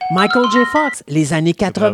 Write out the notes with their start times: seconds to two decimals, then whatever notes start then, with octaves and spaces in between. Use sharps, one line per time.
0.01 F#5
0.18 E6
0.31 F6
0.44 C6
0.56 A#6
0.76 B6